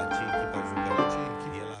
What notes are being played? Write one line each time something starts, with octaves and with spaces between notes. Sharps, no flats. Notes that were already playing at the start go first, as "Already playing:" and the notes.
Already playing: G2 A3 F5
G2 G5
G5
A3 F5
G2
G2
C5
D3 D5